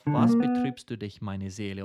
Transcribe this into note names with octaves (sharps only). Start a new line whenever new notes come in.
D3
A#2
A#3
B3